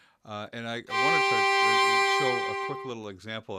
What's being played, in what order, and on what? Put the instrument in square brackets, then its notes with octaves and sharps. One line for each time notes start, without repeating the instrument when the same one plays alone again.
[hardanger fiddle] G4 C6